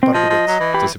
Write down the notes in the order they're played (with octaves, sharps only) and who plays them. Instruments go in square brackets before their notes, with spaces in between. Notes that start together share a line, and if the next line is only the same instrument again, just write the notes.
[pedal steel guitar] C4
[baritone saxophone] F3 [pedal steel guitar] D#5
[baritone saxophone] F3
F#3
E3
[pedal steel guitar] G4 B5